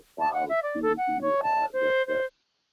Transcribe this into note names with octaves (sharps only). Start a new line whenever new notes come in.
A5
F#5
E5
D5
A4
F#5
C#5
A5
C5
C5